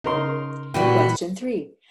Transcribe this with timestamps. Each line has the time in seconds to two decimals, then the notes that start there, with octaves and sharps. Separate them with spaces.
0.04 C#3 D#4 A#4 C6
0.74 A#2 E3 G3 F#4 G5 B5